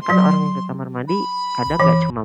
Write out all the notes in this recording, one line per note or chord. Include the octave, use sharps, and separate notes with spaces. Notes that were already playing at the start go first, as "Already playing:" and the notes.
Already playing: C6
F#3
B5
E3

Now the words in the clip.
kan orang yang ke kamar mandi kadang nggak cuma